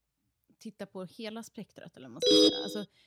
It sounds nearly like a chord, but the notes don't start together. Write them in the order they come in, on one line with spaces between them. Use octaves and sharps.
B4 G#4 D#4